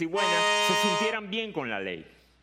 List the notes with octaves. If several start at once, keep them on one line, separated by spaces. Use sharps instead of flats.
G#3 D#5 A#5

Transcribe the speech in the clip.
y buenas se sintieran bien con la ley